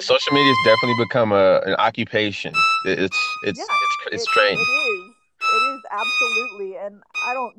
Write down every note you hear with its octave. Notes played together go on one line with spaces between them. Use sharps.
C6
E6
D#6
D6
E6
D#6
E6
D#6
D#6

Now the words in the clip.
social media has definitely become a an occupation. It's it's yeah, it's it's strange. It is. It is absolutely, and I don't,